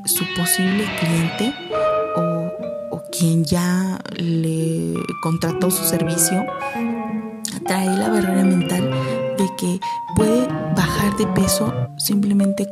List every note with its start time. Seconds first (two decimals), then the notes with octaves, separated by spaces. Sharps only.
0.16 F#4
0.67 F#2 G4
0.86 D#4 E5
1.09 C#2 C#3
1.24 F#5
1.70 A4 D#5 D#6
4.96 D6
5.50 F#4
5.71 E3
6.07 C5
6.21 F#5
6.48 C#5
6.62 G#5
6.75 A#3
6.89 A3
7.66 G5
7.87 F#6
8.05 F4
8.31 C4
8.44 D7
8.61 F7
8.78 C3
8.92 C5
10.20 D#4
10.49 D#3
10.76 C#2
10.96 A4
11.23 F#3
11.43 D5
11.66 B2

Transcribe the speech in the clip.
su posible cliente o, quien ya le contrató su servicio trae la barrera mental de que puede bajar de peso simplemente